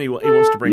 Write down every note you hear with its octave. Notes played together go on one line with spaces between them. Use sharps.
A4